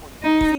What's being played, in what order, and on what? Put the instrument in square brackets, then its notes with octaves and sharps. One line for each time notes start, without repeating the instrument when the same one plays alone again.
[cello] D#4